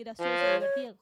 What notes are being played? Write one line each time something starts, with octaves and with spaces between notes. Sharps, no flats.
F3
C#5
C#5